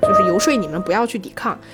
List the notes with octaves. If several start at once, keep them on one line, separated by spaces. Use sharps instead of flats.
D#5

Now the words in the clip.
就是游说你们不要去抵抗。